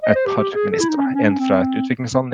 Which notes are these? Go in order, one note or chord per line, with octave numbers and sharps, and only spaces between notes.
D#5
C5
G4
G4
G#4
A4
E4
D#4
C#4
C4
C#4
D4
C#4
C4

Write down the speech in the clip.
et par ministre. En fra et utviklingsland,